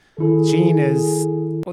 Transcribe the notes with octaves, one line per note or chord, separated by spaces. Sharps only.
D#3 E4 G#4 A4